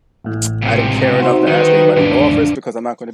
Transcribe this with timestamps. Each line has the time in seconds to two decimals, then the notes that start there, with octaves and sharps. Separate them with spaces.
0.24 A1 A2
0.62 C#2 C3
1.20 D#4 F#4 C5 E5
1.47 D#3 B4
1.96 G#1 E2 G#2 C#3 D4 D5